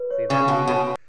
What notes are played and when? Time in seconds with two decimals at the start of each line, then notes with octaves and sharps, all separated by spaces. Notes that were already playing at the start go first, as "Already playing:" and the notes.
Already playing: B4
0.10 C#5
0.29 C#3 C#6
0.48 B2 F#5
0.67 B2 C#5